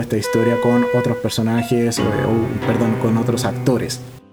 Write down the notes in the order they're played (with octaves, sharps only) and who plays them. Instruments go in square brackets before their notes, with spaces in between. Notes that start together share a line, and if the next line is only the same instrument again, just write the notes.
[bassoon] B4
[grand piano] F5 E7
[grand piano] F#1 G#4 F#7 [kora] G2 C#4 F5 [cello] C3
[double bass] B2 [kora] D#3 E4 [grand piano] B3 C4 G4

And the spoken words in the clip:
esta historia con otros personajes, eh, o perdón, con otros actores.